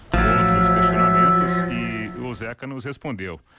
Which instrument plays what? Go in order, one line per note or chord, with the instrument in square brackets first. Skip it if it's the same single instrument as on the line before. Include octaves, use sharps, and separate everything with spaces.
[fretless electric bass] A1 [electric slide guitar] F3 F#3 [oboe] E5